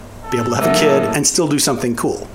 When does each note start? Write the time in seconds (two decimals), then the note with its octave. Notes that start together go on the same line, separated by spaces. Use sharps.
0.24 A4
0.62 A2 F#3 A#3 D#4 E5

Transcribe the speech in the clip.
be able to have a mm-hmm. kid and still do something cool.